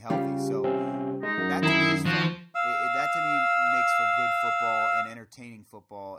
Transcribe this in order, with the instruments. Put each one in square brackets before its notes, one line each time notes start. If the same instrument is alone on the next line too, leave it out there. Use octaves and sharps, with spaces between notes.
[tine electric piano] C#3 [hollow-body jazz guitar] G3 F4 G4
[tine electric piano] C3 C4 C#4
[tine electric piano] G#3 [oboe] D#4
[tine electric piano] F#2
[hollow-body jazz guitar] D#3 A#5 [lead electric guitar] E4 [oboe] G#4
[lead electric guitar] F3 [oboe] F#4
[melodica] F5 E6